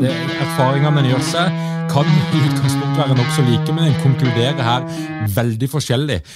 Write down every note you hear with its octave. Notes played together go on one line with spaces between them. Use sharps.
E3
E3
D#3
C#3
D#3
E3
E3
F#3
E3
D#3
C#3
C#3
D#3
E3
D#3
E3
D#3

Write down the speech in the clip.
det, Erfaringene en gjør seg, kan i utgangspunktet være nokså like, men en konkluderer her veldig forskjellig.